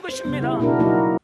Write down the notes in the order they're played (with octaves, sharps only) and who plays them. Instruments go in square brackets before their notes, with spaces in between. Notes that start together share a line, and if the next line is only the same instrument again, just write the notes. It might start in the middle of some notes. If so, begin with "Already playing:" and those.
[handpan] C5
C#3 G3 B3
E4
B2 A#3 D4 E4 F#4 A#4
F#3 A#3 D#4 E4 F#4 A#4